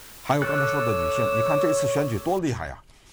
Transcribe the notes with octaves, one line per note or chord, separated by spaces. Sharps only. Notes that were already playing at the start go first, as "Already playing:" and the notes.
A4 C#5 D6 E6 F#6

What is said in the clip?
还有刚才说的女性，你看这一次选举多厉害呀！